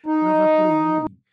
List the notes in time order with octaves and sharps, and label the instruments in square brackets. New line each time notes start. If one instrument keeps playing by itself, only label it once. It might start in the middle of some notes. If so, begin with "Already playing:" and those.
[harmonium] D#4